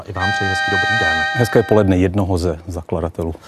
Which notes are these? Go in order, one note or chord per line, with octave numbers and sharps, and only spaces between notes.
D#5 G5